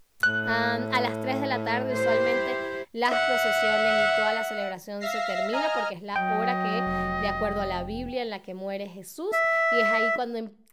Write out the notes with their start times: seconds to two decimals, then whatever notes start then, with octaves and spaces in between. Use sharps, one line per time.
0.23 A2 F#6
1.90 E4 G4 C5
3.08 E5 F#5
5.00 E5 F5 A#6 C7
5.51 D#5 G#5 A#5 F6
6.16 F#3 D#5 G5
6.86 F1
9.32 E5